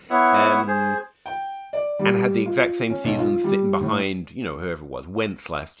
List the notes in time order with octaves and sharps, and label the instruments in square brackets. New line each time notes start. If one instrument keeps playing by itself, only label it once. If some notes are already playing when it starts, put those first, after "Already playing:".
[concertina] B3 E4 C#5 E5 F#5
G#4 C5
[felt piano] G5
D5
G3
F4
C#4
B1
F4
G3
A2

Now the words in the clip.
Um, and had the exact same season sitting behind, you know, whoever it was, Wentz last